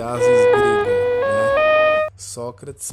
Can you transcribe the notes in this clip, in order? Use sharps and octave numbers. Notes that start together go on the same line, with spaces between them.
B4
G#4
B4
C#5
D#5